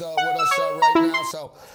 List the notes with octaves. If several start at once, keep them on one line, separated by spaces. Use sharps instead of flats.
F#5
E6
C#5
A#5
E4
C6